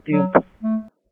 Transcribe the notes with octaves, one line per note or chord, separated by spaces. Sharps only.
F#3
A3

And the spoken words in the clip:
tempo.